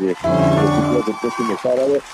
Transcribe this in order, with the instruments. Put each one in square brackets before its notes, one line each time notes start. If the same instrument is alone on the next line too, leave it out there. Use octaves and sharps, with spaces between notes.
[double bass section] F2 D3 G3 C#4 [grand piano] E4
[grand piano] E4
D4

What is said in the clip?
eh, Nos recibimos el próximo sábado.